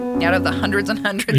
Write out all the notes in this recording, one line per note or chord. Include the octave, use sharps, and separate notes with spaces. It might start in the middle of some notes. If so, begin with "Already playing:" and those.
Already playing: B3
F#2
C#3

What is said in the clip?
Out of the hundreds and hundreds.